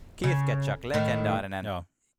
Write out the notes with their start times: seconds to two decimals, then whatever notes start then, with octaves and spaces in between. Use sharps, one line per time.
0.24 C#3
0.94 A2 D#3